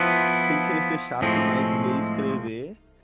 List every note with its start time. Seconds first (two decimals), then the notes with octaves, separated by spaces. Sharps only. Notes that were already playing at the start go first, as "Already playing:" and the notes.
Already playing: F3 B3 E4
1.22 A2 F3 G#3 C4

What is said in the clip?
sem querer ser chato, mas ler e escrever